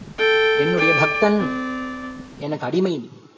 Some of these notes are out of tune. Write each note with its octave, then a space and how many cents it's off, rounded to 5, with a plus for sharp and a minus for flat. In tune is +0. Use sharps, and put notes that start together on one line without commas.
A4 +0 G5 +0
D5 +0 G5 +30
C4 -30 D5 -10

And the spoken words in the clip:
என்னுடைய பக்தன் எனக்கு அடிமை நீ